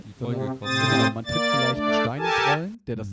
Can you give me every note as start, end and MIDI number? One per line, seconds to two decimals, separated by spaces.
0.19 0.51 48
0.64 1.07 45
0.64 1.07 48
0.64 1.07 60
0.64 1.07 72
0.64 1.07 87
0.64 1.07 93
1.26 1.71 58
1.26 1.71 74
1.26 1.71 93
1.72 2.05 57
1.72 2.05 62
1.72 2.05 74
2.18 2.53 67
2.18 2.53 69
2.18 2.53 70
2.18 2.53 80
2.18 2.53 81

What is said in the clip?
Die sondern- Folgekosten. Genau, man tritt vielleicht einen Stein ins Rollen, der das Mhm.